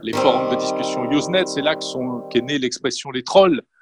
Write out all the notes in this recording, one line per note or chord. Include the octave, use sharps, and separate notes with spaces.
D#3 G3 C4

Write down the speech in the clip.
les forums de discussion Usenet. C'est là qu'est née l'expression les trolls,